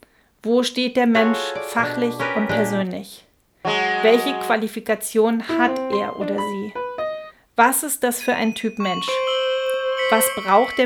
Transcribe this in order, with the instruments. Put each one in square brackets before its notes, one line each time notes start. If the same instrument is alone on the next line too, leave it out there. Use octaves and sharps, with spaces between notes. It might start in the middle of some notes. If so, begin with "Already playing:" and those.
[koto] F4 F#4 G#4 A4 C#5 F5
D5
B2 D4
C#4 G4 A#4 B4
A#2 G#3 D4 G4
[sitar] F#3 G#3
[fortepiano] E4
C4
C6
D4
B5
B4
D#5
[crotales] D#7
C#6 F#7
[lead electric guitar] C5 [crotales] D7
[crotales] E6 F#7 G7
B6 C#7 F#7